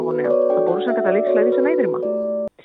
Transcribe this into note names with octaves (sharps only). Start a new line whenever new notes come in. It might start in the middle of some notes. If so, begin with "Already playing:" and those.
Already playing: B3 F#4 A4
B4
D5
C#5
D4 F#4 A4 G5
F#5
E5
D5
B3 F#4 A4 C#5
B4
A3 E4 G4 D5